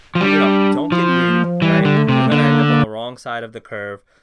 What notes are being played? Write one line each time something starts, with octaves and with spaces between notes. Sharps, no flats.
F3
G3 D4
F3 E4
C4
A#3
F3
E3 G3
D3
A3
C3
A3
D3 A#3
A#3